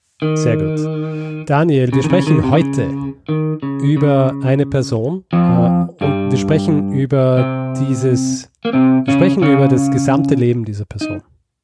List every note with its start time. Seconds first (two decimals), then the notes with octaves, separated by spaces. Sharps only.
0.22 D#3
1.93 C#3
2.04 D#3
2.10 C#3
2.27 D#3
2.43 C3
2.53 D#3
2.61 C#3
3.29 D#3
3.63 C#3
3.97 C#3
5.33 F2 F3
6.01 G2 G3
7.37 C3 C4
8.65 A#3
8.73 C3 C4
9.08 C#3 C#4
9.42 C#3 C#4
11.01 D#4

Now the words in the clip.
Sehr gut. Daniel, wir sprechen heute über eine Person äh, und wir sprechen über dieses, wir sprechen über das gesamte Leben dieser Person.